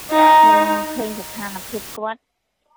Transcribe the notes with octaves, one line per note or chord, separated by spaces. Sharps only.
D#4